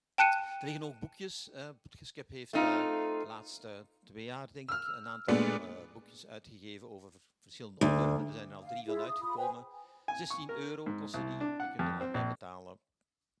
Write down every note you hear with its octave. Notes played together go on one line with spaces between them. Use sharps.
G5 A5 F#6 C#7 D#7
A3 C4 D#4 F4
E6 F6
A#2 G#3 A3 B3 D4
D2
F5
E4 F4 G#4
D#6
F4 B5 D#6
B4 C5 G5 G#5
G#5
C#6
A#4
G#2
C2
D4
F#5
F2
C4
A#1